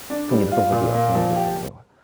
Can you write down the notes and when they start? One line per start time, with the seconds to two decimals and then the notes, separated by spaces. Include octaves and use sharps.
0.10 D4
0.30 G3
0.51 F4
0.72 A#2
0.94 A#3
1.15 F3
1.36 G4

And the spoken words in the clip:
从你的综合修养，从你的传统文化，